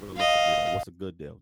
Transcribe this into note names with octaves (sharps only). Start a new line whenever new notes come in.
D#5 F5